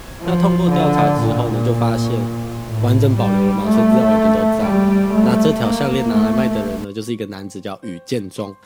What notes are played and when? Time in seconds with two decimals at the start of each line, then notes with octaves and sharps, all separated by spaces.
0.22 F3
0.70 D3
1.20 A#2
2.68 A2
3.16 G3
3.66 A3
4.64 G3
5.13 A3
5.62 A#3
6.11 A3